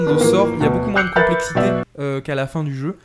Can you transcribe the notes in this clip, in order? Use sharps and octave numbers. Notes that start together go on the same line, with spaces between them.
D#3 B3 D4
A2 E3 F3 A#3
D2 B2
D6 E6 F#6 G6 C7 C#7
A#4 B4 E5 G6 A6
B2 F#3 D5 E5 E6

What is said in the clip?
de sorts, il y a beaucoup moins de complexité euh, qu'à la fin du jeu.